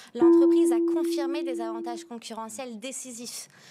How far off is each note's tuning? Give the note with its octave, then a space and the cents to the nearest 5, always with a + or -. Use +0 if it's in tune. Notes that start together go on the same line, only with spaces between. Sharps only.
E4 +40